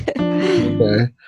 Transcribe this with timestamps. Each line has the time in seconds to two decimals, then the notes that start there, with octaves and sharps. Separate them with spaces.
0.19 F3 D4
0.41 F3
0.63 G#1